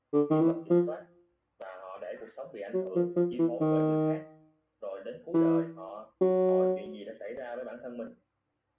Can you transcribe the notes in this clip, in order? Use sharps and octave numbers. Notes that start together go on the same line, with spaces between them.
D3
D#3
E3
F3
F#3
F3
F3
E3
D#3
E3
F#3